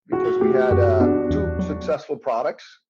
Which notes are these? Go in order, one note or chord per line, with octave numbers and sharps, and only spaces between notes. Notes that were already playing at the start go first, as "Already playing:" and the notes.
E4 F#4
A3 G4
F#2 F#4
B3 D4
E2
F#3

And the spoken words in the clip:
because we had uh, two successful products.